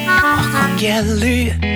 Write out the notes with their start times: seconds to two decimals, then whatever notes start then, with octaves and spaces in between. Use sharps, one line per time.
0.08 F#4
0.23 D4
0.54 C#4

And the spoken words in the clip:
花红叶绿，